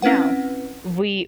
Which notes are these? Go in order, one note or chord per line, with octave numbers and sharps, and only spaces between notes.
C4 C#4 E4 B4 F#5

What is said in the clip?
now. We